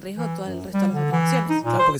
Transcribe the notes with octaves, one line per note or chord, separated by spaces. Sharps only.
E3
F#2
G3
D3
E3
D#4
A#2
C5